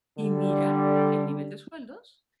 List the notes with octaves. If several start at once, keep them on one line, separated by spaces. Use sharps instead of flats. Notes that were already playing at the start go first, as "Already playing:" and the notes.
D3 G3